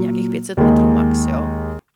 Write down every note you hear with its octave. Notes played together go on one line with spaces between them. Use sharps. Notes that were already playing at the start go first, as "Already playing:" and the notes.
Already playing: A#2 F#3
D#2 D#3 G#3